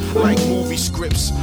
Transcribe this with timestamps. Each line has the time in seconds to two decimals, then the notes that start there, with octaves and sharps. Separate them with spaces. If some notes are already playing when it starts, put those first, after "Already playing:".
0.15 A4
0.23 G#3
0.31 B3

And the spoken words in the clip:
like movie scripts.